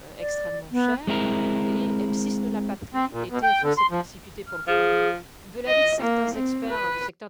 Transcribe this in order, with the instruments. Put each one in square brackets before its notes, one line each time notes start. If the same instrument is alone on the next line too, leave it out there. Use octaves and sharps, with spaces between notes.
[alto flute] D5
B3
[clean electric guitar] G#3 C4 E4 A#4
[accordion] C4
A#2
B2
G5
D3
C6
F3
[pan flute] F6
[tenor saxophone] F3 [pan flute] G#4
[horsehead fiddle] D#5
A#3
C4
B4